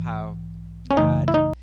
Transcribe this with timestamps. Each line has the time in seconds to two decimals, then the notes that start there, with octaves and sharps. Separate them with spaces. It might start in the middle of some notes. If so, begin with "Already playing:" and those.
Already playing: G#2 E3
0.91 C#4
0.97 F#2 C#3 E3 A3 D#4
1.28 E4
1.34 D#4